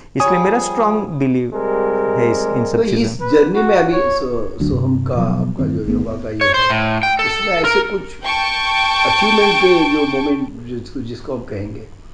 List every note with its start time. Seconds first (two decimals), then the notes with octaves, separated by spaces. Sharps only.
0.20 F3 G3 G#4 C#5 G#5 D#6
1.53 C3 G3 G#3 A#4
3.21 B4
3.55 F#4
3.92 C#5
4.60 D2 D3 F#3 D4
4.72 G2 C3
5.15 B2 F3 F#3 B3
5.59 G2 D#3 C4
5.86 G#1 A3 B3
6.41 C#5
6.54 C5
6.70 A2
7.03 G5
7.19 A4
7.64 A#4
8.23 G5 A5 C#6 D7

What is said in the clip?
इसलिए मेरा स्ट्रांग बिलीव है इस इन तो सब चीज़ों इस जर्नी में अभी सो, सोहम का आपका जो योगा का ये है उसमें ऐसे कुछ अचीवमेंट के जो मोमेंट जिसको जिसको आप कहेंगे